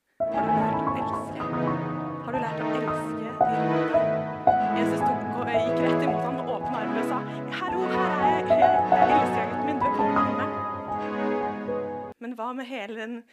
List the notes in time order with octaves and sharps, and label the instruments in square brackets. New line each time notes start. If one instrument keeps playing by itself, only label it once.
[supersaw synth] D#3 A3 C#4 E4 [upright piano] E5
[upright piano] G#5
G#5
A5
B5
C#6
A5
C#6
[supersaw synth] C#3 E3 B3 D#4
[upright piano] D#6
D#6
C#6
[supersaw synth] D#3 A3 D#4 [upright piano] A5
[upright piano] D#6
[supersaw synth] D#3 A3 E4 B4 D#5 [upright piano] F#5
[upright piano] E5
[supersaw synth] A2 E3 G#3 B3 E4 [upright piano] F#5
[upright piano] G#5
[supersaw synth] E3 B3 E4 G#4 C#5 [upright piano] E5
[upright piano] B4
D#5
F#5
[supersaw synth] C#3 G#3 B3 E4 [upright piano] G#5
[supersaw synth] F#3 B3 F#4 A4 D#5 [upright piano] A5
[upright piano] B5
G#5
E5
F#5
[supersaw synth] F#3 B3 D#4 A4 C#5 [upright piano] G#5
[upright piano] F#5
F#5
G#5
[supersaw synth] G#3 C#4 G#4 D#5 [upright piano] B5
[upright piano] A5
D#6
[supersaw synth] G#3 B3 D#4 G#4 C#5 [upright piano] G#5
[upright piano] G#5
B4